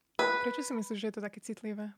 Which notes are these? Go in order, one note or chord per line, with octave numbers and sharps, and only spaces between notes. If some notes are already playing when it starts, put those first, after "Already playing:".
B4